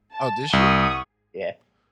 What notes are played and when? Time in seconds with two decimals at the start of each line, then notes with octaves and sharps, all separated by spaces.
0.13 A5
0.53 C2 F#5 C#6 D#6